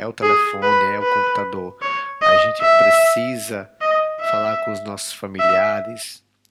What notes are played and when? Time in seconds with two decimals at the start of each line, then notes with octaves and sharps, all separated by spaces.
0.23 G#4
0.63 B4
1.02 B4
1.82 C#5
2.22 D#5
2.62 E5
3.81 D#5
4.21 E5
5.40 E5